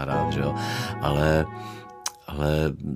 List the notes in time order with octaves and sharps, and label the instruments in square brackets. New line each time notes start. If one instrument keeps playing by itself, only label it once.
[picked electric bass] A2 [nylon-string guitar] G3 B3 E4 [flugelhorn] F#4 [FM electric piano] B4 G#5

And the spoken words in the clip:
hrát, že jo, ale ale